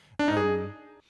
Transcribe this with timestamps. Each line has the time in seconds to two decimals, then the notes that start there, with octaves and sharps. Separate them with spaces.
0.19 D4
0.28 D#4
0.37 G#4